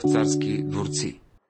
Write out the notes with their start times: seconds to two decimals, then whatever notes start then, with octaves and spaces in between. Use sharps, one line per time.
0.04 D3 D4 F#4